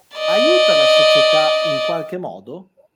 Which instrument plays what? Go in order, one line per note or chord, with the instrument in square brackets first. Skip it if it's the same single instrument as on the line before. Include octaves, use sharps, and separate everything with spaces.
[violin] D5 D#5